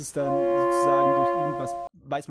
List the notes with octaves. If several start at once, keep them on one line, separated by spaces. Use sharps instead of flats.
C#4 F4